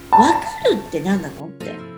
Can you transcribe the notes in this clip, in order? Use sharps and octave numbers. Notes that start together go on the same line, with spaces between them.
A5